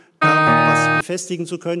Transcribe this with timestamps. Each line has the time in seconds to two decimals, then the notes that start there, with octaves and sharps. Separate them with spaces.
0.22 D#3 D#4
0.47 A#2